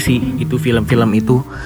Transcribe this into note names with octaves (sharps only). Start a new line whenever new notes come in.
E1 E2 F3
F1 C3 B3 C4
D2 D#3
D#2
C3 F3 G3 C#4
A3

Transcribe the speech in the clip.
sih itu film-film itu.